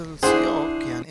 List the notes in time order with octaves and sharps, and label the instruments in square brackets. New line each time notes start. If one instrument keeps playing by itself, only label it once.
[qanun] D4 E4 [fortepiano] G#4 C5 F#5